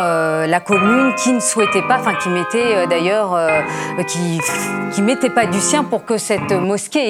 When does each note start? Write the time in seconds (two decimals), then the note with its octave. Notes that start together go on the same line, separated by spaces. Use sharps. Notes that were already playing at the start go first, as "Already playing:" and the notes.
Already playing: D5 F5
0.72 F3 G#3 B3 D#5
0.86 F5
0.98 C5 D#5
1.59 D#5
1.66 D#3 G#3 B3 B4 D5
2.07 D5
2.13 G#4 C5
2.61 F3 C4
3.49 G#4
3.55 D#3 G#3 C4 G4 B4
4.39 B4
4.49 D3 G3 B3 F4 G#4
5.43 F3 G#3 C4
6.38 D3 G#3 B3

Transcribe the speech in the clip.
la commune qui ne souhaitait pas, enfin, qui mettait d'ailleurs, qui qui mettait pas du sien pour que cette mosquée